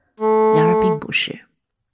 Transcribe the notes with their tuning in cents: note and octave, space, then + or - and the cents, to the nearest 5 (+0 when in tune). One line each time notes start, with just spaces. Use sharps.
A3 -15